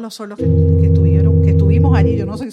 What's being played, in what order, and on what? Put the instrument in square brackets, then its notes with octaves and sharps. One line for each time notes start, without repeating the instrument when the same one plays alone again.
[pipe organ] F2 A2 D#3 E3